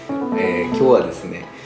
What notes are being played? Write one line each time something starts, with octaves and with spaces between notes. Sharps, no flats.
C#4
B3
A3
B3
A3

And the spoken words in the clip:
えー今日はですね